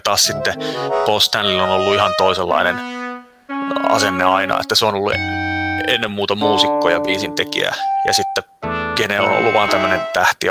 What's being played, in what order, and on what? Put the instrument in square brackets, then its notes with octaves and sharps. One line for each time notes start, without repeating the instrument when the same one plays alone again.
[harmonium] D2 A2 D3 G#3 E5
F#3 C5 E5
D#3 A3 C4
C#3 F#4 G#4 B4 D#5
G#4 B4 C#5 E5 F#5 A#5
[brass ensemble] D#5
B3
[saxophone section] C#4
[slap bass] F#2 [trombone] D#4 [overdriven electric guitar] F#5 [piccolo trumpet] G5
[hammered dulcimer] D3
[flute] G5
[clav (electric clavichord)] E2 A3 E5 [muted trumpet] D4
[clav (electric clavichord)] A2 E4 F#5 [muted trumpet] C4 [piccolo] C#7
[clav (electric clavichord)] D#4 F#4 G#4 [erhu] E5